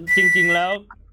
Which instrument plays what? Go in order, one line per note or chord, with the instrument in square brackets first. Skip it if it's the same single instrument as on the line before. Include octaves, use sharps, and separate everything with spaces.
[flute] B6